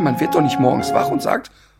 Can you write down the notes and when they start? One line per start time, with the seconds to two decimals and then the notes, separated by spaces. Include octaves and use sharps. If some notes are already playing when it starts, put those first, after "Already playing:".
Already playing: F3 G#5
0.22 C#4 G#5
0.36 F#5
0.50 C#4
0.79 C#3 F5
1.08 C#3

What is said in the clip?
man wird doch nicht morgens wach und sagt,